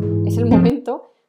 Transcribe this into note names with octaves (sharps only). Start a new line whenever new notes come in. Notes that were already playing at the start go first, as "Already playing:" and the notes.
Already playing: G#2 E3 G#3
F3 A3 C4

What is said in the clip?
es el momento,